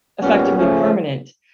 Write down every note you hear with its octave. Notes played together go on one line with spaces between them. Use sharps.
A#2 G3 B3 C#4
C#3 F3 A3 C#4